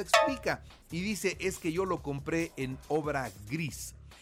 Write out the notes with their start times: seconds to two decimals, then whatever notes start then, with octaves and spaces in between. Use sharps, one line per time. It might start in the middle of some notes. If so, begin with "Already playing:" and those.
0.14 C#5 D#5 E5 A5 D#6 A6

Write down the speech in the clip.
explica y dice es que yo lo compré en obra gris.